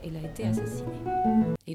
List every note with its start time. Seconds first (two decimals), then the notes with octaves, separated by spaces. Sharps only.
0.24 D#5
0.41 A2
0.57 G#4
0.72 B2
0.87 E4
1.06 F#4
1.24 A3
1.41 E3